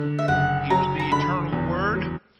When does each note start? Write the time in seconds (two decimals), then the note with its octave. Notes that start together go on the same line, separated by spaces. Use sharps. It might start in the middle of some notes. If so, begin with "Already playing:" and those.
Already playing: D3
0.19 E5
0.28 F#1 F#5
0.70 F#3 A#5
0.99 A#5
1.12 D3 B5
1.53 E2
1.95 F#3